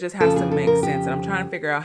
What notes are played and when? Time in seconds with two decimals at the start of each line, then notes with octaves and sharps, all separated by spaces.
0.21 F2 C#3 F3 A4
0.36 G#4
0.52 A4
0.67 A#4
0.83 G4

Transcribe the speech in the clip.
just has to make sense. And I'm trying to figure out